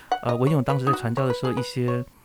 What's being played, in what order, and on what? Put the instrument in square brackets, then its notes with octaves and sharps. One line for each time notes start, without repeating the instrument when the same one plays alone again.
[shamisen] F#5
D#5
C#5
B4
D#4
F#4
C#5
B4
G#4
B4
C#5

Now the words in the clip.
呃文勇当时在传教的时候一些